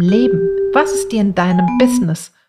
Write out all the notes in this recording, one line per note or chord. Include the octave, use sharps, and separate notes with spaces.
G4
G#5
B3